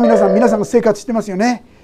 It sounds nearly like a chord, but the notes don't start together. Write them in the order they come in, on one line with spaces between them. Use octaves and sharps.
F5 D5 E5 C#5 B4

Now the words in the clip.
皆さん皆さんが生活してますよね。